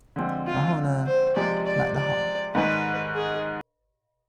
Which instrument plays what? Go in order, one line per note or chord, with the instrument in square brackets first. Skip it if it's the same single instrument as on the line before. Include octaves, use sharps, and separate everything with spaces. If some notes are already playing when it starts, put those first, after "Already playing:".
[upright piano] D3 F3 G#3 C4
[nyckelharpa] F4
C5
[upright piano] C3 F3 G#3 [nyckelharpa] D5
[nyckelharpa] D5
D5
[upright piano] G#2 D#3 G#3 [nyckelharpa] B4
[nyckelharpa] G#4